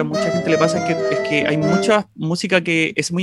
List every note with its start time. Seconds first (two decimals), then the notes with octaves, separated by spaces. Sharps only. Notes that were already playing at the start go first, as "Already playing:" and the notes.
Already playing: A#3
0.11 G3 D#5
0.18 E5
0.33 C#3
0.47 D#5
0.54 E3
0.75 B4 F5
0.88 E5
0.97 G4 D#5
1.13 E5
1.18 A3
1.40 D4
1.61 G3 E5
1.68 F5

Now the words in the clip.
a mucha gente le pasa es que, es que hay mucha música que es muy